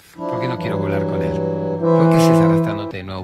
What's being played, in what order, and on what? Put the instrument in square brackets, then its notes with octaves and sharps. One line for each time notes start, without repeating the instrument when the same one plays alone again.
[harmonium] F3 D4 E4
G2 E3 F#3
[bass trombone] E3 [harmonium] B4 C5 E5